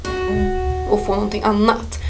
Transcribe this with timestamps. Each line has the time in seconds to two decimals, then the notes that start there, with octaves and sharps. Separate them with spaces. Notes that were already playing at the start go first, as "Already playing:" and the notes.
0.05 F#4